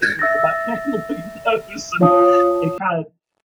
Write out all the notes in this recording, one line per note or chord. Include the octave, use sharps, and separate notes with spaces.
E5 E6 A6 A#6
F4 C#5 F5 A5 D#6